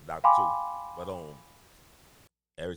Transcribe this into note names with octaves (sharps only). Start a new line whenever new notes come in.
F5 G5 G#5 B5 C6 D6